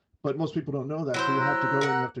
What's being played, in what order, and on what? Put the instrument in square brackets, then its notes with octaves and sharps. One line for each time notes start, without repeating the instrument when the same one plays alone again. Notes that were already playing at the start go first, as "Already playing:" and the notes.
[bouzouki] F#3 E4 C5
[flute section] A#5 E6 F#6
[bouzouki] A#3 F#5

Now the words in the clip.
But most people don't know that so you have to go and you have to